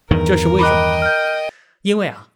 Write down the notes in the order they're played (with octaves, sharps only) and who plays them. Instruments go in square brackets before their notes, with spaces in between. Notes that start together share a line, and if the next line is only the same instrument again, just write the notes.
[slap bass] E2 G2 D#3 [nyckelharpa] A#4
[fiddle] D#5 G5 [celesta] B5 D6 F#6
[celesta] F6 G6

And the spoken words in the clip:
这是为什么呢？因为啊。